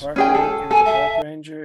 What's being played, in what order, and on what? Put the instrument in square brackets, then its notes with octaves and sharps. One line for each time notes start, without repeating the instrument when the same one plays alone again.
[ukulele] C#4 G#4 G5
A4
[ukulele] A4 [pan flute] G#5
[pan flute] E5